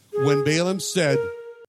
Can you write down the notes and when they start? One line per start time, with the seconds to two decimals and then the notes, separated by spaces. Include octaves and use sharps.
0.13 G#4
1.09 A#4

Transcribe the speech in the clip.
when Balaam said,